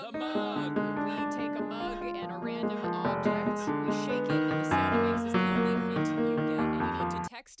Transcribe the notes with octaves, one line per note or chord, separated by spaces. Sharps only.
D#4
G#3
D3
G#3
D4
D4
D4
G#3
F4
F4
F3
A#3
G#3
F3
F1
G#3
G#3
D3
G#3
B3
D#3
D#3
F#2
A#3
A#3
F#3
A#3
A#3
D#3
A#3
D#3
D#2
F2
F3